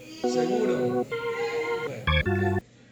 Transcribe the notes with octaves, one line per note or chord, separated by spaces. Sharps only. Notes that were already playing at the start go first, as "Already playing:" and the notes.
B3 F#4
A#4 C6
D#2 C5 A5 C#6 D6 G#6
G2 F4 F#4 A5